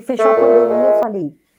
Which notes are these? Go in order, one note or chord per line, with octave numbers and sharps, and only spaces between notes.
A3
A#2
G#3